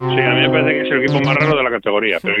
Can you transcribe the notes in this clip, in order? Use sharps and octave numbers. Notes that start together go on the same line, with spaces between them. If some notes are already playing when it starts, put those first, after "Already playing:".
Already playing: C3 F#4
F#4
D#4
C4
D3
D3
D3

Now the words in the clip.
Sí, a mí me parece que es el equipo más raro de la categoría, pero